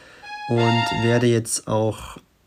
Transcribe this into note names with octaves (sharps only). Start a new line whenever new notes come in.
G#5
F5 A5 A#5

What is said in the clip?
und werde jetzt auch